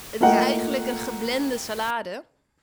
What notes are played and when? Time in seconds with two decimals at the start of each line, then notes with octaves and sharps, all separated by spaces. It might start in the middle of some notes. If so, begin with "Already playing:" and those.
0.20 A3 A#3 F4 D#5 F#5 G5